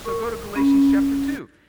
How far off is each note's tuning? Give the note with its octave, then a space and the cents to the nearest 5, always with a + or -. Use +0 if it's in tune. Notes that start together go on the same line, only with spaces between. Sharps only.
A#4 -15 C#6 +0
C#4 +0 B5 -15